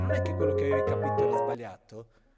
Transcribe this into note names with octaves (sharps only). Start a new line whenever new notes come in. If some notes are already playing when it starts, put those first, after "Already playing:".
Already playing: F#2
C5 D#5
F4
G#4 C5
G#4
C5 D#5 F#5 C6
G#2 A#4
D#5 G#5 C#6
A#2 G#4
C#5 F5 A#5